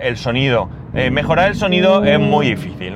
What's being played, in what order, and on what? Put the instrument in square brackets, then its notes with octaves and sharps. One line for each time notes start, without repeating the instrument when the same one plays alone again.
[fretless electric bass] G1 D#2 D3
[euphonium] G#3
[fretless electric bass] F#2 D3 D#3